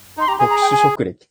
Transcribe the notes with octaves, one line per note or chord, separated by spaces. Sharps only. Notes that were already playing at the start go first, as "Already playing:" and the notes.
D#4 C6
G4 A#5
G#4 G#5
A#5
G5
G#5